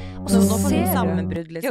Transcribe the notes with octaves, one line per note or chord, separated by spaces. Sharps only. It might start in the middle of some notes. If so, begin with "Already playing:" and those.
Already playing: F#2
G3
F#2 F#3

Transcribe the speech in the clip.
Og så Nå, nå får hun sammenbrudd, liksom.